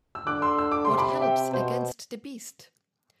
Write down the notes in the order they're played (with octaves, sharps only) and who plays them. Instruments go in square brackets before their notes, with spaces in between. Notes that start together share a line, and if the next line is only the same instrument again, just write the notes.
[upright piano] E6
[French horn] D3 [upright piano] D6 F#6
[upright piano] C6 E6
E6
D6
[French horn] C3 [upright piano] C6
[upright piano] B5 D6
E5 G5
[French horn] B2 [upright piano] C5